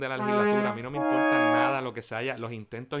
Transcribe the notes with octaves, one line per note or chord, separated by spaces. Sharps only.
G#3
D#4 C#5 F5 G#5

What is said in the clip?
de la legislatura, a mí no me importa nada lo que se haya, los intentos